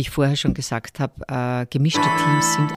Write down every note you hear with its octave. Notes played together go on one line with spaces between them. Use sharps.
D3 E3 A3 A4 B5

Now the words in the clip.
ich vorher schon gesagt habe, äh, gemischte Teams sind